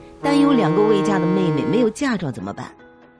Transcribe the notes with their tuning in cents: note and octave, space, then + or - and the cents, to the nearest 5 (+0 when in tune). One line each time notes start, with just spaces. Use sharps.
D#3 -5